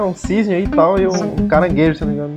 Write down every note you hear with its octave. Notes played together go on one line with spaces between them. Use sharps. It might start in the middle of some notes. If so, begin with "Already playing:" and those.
C4
C4
D4
C4
F3
G3
G#3
G#3
F3
G3
C4
G#3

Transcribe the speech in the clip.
Um cisne aí e tal, e um, um caranguejo, se não me engano.